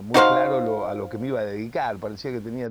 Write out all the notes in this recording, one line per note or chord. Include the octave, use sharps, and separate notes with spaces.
D#4 F#4 C5 F5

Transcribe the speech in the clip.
muy claro a lo que me iba a dedicar, parecía que tenía